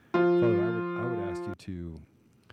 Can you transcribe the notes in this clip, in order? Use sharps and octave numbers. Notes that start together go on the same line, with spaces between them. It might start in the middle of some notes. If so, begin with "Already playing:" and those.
F3 F4